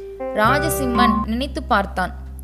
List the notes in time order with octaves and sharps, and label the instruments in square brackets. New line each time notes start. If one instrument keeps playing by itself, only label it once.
[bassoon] C4
[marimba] B2 D5 F#6 [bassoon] G4
[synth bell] G#3 A#3 [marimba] C6 C#6